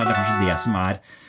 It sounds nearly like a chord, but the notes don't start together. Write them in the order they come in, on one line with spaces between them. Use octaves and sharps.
E5 F#4 F#5 A5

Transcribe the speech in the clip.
Det er kanskje det som er